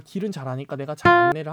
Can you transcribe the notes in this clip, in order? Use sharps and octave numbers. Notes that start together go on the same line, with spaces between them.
F4